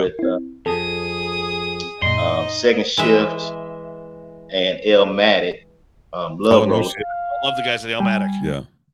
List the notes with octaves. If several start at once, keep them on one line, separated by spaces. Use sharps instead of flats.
C4 E4
F2 G#4 A4 D#6
F#2 A#2 D#4 D#5 C6
E3 G#3 E5
G4
F5
G3 G#5